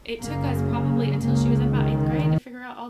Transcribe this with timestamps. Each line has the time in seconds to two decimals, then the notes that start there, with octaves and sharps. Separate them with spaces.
0.20 F#1 F#2 C#3 A#3
0.71 A#3
1.22 C#2 C#3 A#3
1.73 D#3